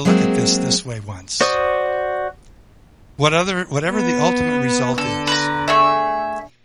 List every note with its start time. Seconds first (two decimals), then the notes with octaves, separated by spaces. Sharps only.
0.05 F#3 G#3 A#3 C4
1.41 F#4 C5 D5 C#6 D#6
3.90 B3
4.98 D3 A4
5.27 B4 A#5
5.68 A3 G#4 E5